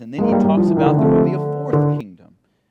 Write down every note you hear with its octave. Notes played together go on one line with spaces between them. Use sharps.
G#1 G2 D#3 F#3 G#3 A#3
G3
G3
F3
E3
D#3
D3
C3 F3 A3
D3